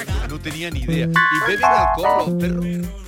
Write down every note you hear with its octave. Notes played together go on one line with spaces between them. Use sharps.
E3
C6 C#6 F#6 G#6 A6 B6
G#6
E5 F#5 G#5 A5 C6 C#6
D5 D#5 F#5 A#5 B5
F3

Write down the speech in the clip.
No tenía ni idea. ¿Y beben alcohol los perros?